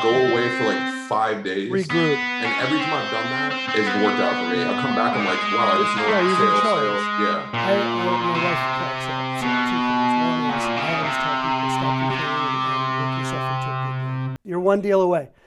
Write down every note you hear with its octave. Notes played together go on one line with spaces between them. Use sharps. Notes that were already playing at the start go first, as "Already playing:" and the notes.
Already playing: C4
B3
C#4
C#4
C4
C4
C4
B3
G#3
G3
G#3
A#3
A3
G#3
A#2
C3
B2
A#2
C#3
C3
C3